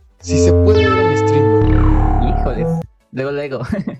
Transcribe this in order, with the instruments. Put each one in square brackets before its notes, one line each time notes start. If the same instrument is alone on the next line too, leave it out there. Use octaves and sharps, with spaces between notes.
[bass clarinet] F2
[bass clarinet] G#2 [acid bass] A4
[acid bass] D1
[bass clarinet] E3